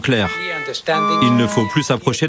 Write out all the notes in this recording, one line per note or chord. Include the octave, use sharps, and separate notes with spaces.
A4
G#3 D6
B5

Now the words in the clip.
clairs. Il ne faut plus s'approcher